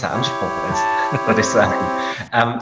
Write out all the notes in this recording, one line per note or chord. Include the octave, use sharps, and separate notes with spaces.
E4 G4 C#5
A5
C4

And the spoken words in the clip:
der Anspruch ist, würde ich sagen. ähm,